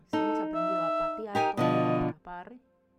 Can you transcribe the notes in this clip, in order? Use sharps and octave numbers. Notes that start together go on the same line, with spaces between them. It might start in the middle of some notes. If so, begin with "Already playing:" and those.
D#4 A4
E5
D#4 G4 A#4 G#5
B2 D3 F3 D#5